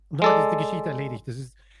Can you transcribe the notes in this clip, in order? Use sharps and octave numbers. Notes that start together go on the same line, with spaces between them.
G#3 A4 D5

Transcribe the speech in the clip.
Und damit ist die Geschichte erledigt. Das ist